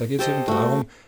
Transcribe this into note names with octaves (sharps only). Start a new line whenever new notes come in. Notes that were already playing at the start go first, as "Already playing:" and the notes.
G4 A4 C5 D#5
A3 F#4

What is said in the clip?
Da geht es eben darum,